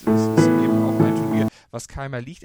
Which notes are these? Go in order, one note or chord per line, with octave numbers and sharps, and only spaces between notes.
A2 A3 A4
E3 B3 B4
A2
E3 A3 A4
A2